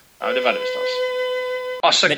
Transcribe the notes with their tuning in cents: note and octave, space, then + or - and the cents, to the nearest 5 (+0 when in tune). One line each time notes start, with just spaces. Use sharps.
B4 +40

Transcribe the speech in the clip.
Nå, det var det vist også. Og så men...